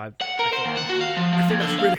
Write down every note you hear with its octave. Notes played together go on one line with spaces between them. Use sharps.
F#5
A#4
C5
D#2
F#5
F#4
F5
F3
F3
D#2
D3
F5